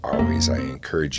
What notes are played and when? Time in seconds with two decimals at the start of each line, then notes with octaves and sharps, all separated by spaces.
0.13 A3
0.19 F2 A#3
0.58 C4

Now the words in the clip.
always, I encourage